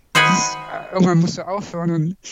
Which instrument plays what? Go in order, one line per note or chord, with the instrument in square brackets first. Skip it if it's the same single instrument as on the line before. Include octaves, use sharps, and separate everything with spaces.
[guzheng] C5 D#5 F#5 G#5 B5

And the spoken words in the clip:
Es ist, äh, irgendwann musst du aufhören und